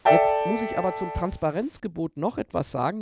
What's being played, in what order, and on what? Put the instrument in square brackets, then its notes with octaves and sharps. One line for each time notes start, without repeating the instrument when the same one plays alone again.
[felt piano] A4 D5 E5 G5 A5